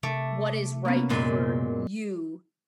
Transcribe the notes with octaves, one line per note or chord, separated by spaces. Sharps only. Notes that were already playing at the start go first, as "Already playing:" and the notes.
C3 A3 D6
A#3 B3 C#4
F#2 A#2 G#3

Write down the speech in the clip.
what is right for you